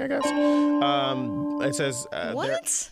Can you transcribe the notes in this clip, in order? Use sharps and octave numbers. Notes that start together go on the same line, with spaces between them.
D4 D5 A5 C6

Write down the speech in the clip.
I guess um, it says uh, What?